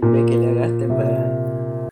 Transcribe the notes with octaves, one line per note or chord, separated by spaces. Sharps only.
A#2
C3